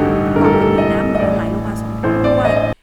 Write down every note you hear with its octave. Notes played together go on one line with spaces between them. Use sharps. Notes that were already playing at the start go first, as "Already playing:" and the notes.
Already playing: A1 G2 D3 D#4 F#4 G4 A4
A1 G2 D3 A#4
A4
G4
A4
D#5
D#5
A1 A2 D5
A1 A2 C5
D5
D#5
D#5